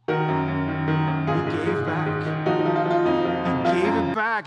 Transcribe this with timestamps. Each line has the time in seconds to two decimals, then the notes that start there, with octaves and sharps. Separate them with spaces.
0.08 D#3 F#4 A#4
0.28 F#2
0.48 F#2
0.68 D#3
0.88 D#3
1.08 F#2
1.27 G#2 F4 G#4
1.47 G#2
1.67 G#2
1.86 D#3
2.06 G#2
2.26 D#3
2.46 F3 D#4 F#4
2.60 D#4
2.66 F3
2.76 F4
2.86 F3 F4
3.05 F2 D#4
3.25 F3
3.45 F2
3.65 F3 F4
3.84 F#2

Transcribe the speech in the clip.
He gave back. He gave it back.